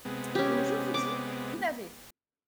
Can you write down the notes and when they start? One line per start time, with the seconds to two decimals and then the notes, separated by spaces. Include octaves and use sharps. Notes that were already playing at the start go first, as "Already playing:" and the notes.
0.05 C3 G#3 B3
0.35 C#4 G4
0.94 D6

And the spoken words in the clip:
Donc, je vous dis, vous n'avez